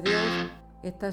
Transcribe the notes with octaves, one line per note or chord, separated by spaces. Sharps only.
F2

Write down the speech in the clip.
Dios está